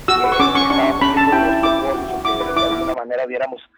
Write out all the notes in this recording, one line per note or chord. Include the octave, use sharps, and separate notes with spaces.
F#4 E6
B4
C#6
C#4 D6
C#4 C#6
D4 C#6
D4
C#4 B5
C#4 A5
E4 G5
E4
E4 D6
E4
F#4
F#4
E4 D6
B4
E4 D6
E4